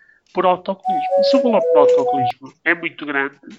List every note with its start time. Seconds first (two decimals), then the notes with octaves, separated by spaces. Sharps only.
0.85 F#5
1.10 C#5
1.47 E5
1.63 B4
2.05 F#5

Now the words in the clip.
por autocolismo. E se o valor por autocolismo é muito grande,